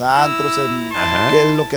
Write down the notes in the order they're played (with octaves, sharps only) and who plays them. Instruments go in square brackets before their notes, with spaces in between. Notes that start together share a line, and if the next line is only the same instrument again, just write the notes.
[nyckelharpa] E4 A#5 [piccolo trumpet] E6
[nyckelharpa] E4 A5 [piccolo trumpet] C6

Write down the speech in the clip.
antros, en Ajá. qué es lo que